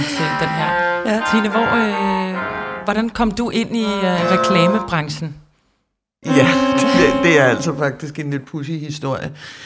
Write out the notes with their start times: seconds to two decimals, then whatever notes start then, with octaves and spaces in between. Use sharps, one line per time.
0.16 G3 C4
0.58 F3
1.19 C4 D4 D#4 F4
1.50 G#2 D3 A#3 B3 F5
1.90 D#4 A4 A#4 C#5
2.32 G#2 C3 F4
3.76 G3
4.18 A#2 A3 C5
6.26 C4 C#4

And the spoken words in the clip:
til den her. Ja. Tine, hvor, øh, hvordan kom du ind i øh, reklamebranchen? Ja, det, det er altså faktisk en lidt pussy historie.